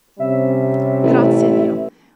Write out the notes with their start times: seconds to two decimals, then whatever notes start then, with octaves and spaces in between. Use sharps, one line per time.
0.20 C3 G3 C#4 E5
1.03 A1